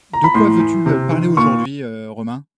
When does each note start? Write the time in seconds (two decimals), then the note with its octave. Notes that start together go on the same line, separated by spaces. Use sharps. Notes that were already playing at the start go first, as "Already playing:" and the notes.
0.13 A#5
0.24 B5
0.34 A2 C6
0.60 E3
0.86 C3
1.11 D#3
1.37 A#2 C#6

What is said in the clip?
De quoi veux-tu parler aujourd'hui, Romain?